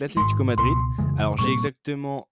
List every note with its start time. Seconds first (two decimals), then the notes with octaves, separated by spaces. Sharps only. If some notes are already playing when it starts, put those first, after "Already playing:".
0.17 G#2 D#3 G#3 C6
0.58 C#2 B2 G3 B3 C6
0.98 F2 C#3 E3 G#3
1.39 A#2 G3 A#3 C#6